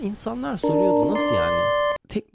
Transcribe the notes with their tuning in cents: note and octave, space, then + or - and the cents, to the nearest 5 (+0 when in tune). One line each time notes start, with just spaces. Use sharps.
D4 +0 A#4 +0
D5 +0 C6 -5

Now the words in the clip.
insanlar soruyordu nasıl yani? Tek